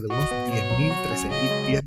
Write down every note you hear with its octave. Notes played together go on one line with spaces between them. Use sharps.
F#4 D#5
B3
B2 C#5
F#3
F#4
C#4
C#3 D#5
G#3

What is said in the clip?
de unos 10.000, 13.000 pies